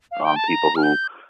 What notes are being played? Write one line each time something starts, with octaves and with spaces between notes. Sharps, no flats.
F5
G5
A5
A#5
F6
G6